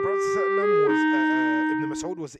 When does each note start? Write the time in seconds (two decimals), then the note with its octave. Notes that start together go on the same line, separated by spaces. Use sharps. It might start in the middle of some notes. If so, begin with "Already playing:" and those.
Already playing: G4
0.62 G#4
0.87 D#4